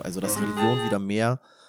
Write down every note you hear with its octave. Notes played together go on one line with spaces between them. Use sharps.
G#2 C5
G#3
G#4 G5 A5 A6